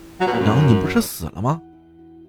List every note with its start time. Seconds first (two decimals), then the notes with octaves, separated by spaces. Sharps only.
0.21 F#3
0.27 B2
0.33 A#2
0.39 F#2